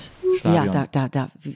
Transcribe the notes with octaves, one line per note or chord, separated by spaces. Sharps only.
F#4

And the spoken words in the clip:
Ja, Stadion. da, da, da,